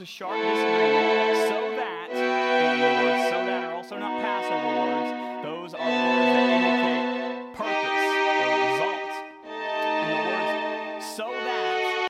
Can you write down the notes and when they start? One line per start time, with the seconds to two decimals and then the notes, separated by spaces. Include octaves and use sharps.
0.25 A3 E4 A4 C5 F#5
2.09 B3 F#4 B4 E5 G5
3.93 B3 D#4 F#4
5.77 B3 F#4 C5 E5 A5
7.61 D#4 G4 D#5
9.46 A3 D#4 G4 D#5 A5
11.28 F#4 A4 D#5 F#5